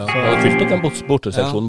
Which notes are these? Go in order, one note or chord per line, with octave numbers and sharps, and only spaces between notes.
F#4 G#4
F3 A#3 C#4 F4 G4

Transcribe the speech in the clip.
Ja, Så- ja. hadde fylt opp den borteseksjonen Ja.